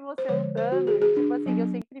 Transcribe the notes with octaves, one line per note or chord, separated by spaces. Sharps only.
C5
D3 F3 G#3 C#5
C5
F#4
G#4
G#4
D4
F#3 B3 D4